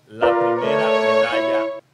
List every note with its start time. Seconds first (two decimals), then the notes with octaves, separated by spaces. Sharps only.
0.22 F4 A#4 B4 D5
0.63 A3 C#5
1.33 E4